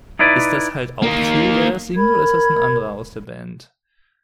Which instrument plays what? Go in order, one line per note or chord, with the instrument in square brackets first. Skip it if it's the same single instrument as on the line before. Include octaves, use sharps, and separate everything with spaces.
[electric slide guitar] D#4 E4 B4 D5
[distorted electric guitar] A#3 D#4
[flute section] A#4 B5 G#6